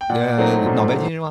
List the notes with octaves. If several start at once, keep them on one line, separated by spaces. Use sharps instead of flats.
G5
A#2 D5 F#5
F#3 A3 C4 D#4
A#2